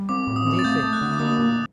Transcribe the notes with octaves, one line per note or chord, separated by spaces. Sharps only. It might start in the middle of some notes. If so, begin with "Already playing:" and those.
Already playing: G3
C4 D6
A2
D#6
C4
A6
A3 G6
A3
F#6
D3
D6
A#3 D#6
A#2